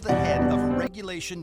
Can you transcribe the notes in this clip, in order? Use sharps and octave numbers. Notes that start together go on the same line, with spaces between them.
E2 B2 G3 D5 F#5
B2 G3 B3 D4
C4